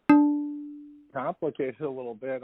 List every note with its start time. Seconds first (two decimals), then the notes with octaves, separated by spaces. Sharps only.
0.09 D4